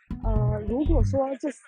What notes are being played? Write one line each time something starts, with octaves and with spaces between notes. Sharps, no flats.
B3
F#1
B2
F2
B3
E1
G2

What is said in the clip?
呃，如果说这